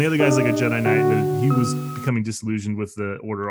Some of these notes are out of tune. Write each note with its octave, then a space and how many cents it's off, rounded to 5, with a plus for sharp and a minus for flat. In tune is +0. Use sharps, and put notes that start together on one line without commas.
D4 +35 G4 +25 D#5 +0
D3 +0 F#4 +0
D3 +0 B3 +0 D#6 +45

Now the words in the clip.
the other guy's like a Jedi Knight that he was becoming disillusioned with the Order